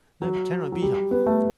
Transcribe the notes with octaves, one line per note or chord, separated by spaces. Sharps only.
F#3
F#3
G3
B3
A3